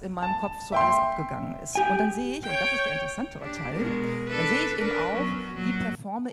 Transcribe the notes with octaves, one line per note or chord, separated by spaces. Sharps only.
A5
E5 G5 C6
G4 G#5
C#5 G5
D4 G4
B2 G#3 A#4
D4 A4 B4
D4 A#4 B4
F#3 B3 C#4
A#2 F#3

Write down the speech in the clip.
in meinem Kopf so alles abgegangen ist. Und dann sehe ich, und das ist der interessantere Teil, dann sehe ich eben auch, wie performe